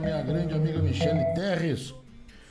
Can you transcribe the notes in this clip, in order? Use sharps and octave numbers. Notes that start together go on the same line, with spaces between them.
C2 D#5
D#3
D#3
F#2
E3 E5
E5